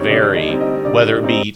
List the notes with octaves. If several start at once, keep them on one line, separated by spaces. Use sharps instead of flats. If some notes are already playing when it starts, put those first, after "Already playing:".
Already playing: D3 G3 C4 D#4 C#5
D3 D5
D#5
G3 C4 D#4
D#5
D3 D5
G3 C4 D#4